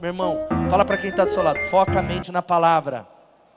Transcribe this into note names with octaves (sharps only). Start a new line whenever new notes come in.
D#4
E2
C4
A6
F4
G#4
D5
C7
C#2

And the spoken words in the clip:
Meu irmão, fala para quem está do seu lado, foca a mente na palavra.